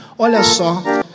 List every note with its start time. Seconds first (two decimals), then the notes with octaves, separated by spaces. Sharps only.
0.24 A5
0.34 A#3 F4 A4 A#5
0.85 A#3 D4 G4 A#5